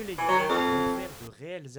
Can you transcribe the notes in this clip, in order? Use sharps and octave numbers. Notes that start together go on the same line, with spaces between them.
E3
F#3
D#3
F2